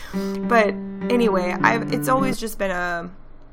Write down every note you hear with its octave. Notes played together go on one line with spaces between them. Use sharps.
G3
G3
G3
G3
F3
D3
D3
G3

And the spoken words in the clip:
but anyway, I've it's always just been a,